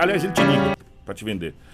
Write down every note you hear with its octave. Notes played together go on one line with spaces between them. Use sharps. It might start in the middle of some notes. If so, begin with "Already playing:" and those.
Already playing: E3 B3 F#4
C#3 G3 C#4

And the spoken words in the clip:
Aliás, ele te liga pra te vender.